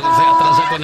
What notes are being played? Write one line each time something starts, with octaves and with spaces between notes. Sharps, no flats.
E4